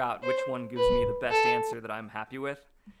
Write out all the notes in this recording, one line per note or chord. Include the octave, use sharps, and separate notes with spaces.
C5
B4
A4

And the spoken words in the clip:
out which one gives me the best answer that I'm happy with.